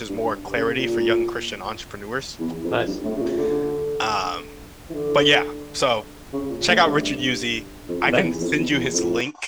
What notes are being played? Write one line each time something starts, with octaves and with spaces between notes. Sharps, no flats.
G2
C#3
A#2
E2
F2
G2
A2
C#3
A#2
D3
E3
D3
C#3
A#2
A2
G2
F2
E2
E2
F2
E2
E2
F2